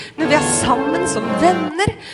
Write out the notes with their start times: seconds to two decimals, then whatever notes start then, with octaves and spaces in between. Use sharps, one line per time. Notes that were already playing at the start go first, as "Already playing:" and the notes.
0.18 E2 A2 D3 F4 A4 C#5
0.70 C2 C#3 A4 C5
1.21 G#2 F#3 G#3 A3 C4